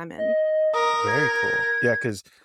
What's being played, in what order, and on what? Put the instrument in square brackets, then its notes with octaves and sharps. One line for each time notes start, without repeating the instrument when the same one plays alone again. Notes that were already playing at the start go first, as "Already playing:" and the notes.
[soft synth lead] D#5
[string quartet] A#4 [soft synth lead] D#6
[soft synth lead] G#6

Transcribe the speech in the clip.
I'm in. Very cool. Yeah. Cause